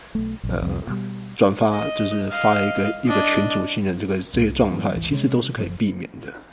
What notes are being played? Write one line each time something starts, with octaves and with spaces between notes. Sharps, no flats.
B1 A3
A#1 F#2
C2 F2
B2 F#3 G3
D#5
D#5 F5
D4 D#5
C2
D#3 F3 G3 B3
D1 G#1 E3
C3 G#3 C#4
F#1 F3